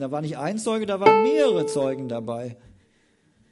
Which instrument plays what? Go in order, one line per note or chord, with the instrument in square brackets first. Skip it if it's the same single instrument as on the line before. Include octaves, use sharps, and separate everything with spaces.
[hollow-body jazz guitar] A4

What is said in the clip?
Da war nicht ein Zeuge, da waren mehrere Zeugen dabei.